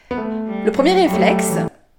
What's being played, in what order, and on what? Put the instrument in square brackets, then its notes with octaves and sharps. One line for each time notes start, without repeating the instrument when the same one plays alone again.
[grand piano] B3
A3
[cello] G3
F#3
[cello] F#3 [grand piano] G3
[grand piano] A3
G3
A3
G3
E3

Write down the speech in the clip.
Le premier réflexe,